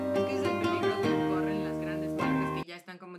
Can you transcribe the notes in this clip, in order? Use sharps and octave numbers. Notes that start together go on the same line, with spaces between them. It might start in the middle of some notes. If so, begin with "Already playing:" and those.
Already playing: G2 G3 C4 D#4
G4
F4
F4
G4
D#2 D#3 A#3 D#4
D#2 D#3 C4 C5